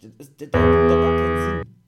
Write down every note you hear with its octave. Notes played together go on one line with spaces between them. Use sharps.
E2